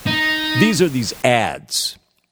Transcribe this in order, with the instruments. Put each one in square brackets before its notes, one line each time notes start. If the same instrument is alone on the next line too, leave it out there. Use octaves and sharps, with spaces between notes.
[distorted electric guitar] D#4